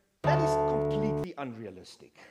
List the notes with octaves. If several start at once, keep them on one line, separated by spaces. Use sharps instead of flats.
D2 A5